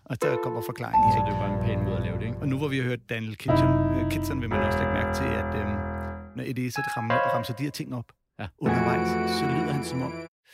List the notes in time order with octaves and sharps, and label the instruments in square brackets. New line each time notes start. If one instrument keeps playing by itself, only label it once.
[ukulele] F4 A4 B4
[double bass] A#1 G2 [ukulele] A5
[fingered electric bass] F#1 C3 [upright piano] D#4 E4
[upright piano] E1
[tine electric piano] G#5 E6
C5 C#5 D#5 F5 B5
[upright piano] F2 [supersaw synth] E3 D7 [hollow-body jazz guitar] A3 G#4 [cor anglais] F#4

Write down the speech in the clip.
Og der kommer forklaringen her. Så det er jo bare en pæn måde at lave det, ikke? Og nu hvor vi har hørt Daniel Kitson, uh, Kitson vil man også lægge mærke til, at øhm, når Eddie ramser de her ting op ja. undervejs, så lyder han som om,